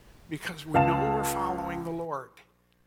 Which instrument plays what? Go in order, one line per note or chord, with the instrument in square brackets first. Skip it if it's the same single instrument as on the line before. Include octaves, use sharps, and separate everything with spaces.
[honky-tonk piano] C#2 F5 A5 E7